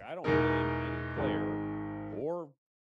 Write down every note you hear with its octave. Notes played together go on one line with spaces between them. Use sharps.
E2 B2 G#3 D#4 A#4
G#1 G#2 D#3 G#3